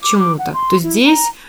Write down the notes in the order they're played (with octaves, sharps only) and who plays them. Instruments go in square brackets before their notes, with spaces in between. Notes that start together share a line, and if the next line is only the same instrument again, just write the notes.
[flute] D6
D6
F#5
C6
E4
A#5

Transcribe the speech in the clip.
чему-то, то здесь